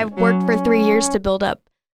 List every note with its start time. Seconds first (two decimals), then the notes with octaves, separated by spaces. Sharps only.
0.17 F#3 C#4